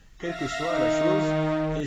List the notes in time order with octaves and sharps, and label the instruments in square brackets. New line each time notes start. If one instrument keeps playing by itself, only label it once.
[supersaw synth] E5 F5 A#6
[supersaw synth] D#3 [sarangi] D#4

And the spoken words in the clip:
quelle que soit la chose. Et